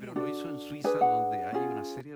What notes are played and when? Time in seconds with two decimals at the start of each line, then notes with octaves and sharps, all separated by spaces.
0.16 D4 F#4 A4
0.84 D4 G#4 B4 G#5
1.01 F#5
1.52 C#4 F4 G#4